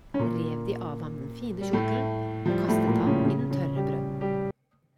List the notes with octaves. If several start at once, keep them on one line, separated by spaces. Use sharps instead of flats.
C#4
A#2 A#3
G3
A2 A3
F3
G3
A2 A3
A#2 A#3
C#3 C#4
C#3 C#4
C#3 C#4
G3 G4
G3 G4